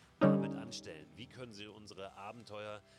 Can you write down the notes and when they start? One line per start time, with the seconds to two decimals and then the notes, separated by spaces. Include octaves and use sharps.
0.21 D3 G3 C#4 D#4